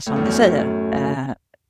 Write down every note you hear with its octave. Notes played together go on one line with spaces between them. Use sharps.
A2
E2
F#2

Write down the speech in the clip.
som vi säger. Eh,